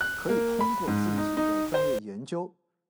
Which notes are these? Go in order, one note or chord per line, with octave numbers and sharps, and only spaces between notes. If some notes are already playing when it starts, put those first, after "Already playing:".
F#6
A#3
B5
G#2
D#4
D#4
C5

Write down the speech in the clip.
可以通过自己的专业研究